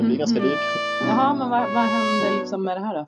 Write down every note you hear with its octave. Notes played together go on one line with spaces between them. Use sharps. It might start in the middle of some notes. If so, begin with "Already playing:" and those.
Already playing: A2 E3 B3 D4
D5
B2 G3 C#4 E4
C#5
F#3 B3 D4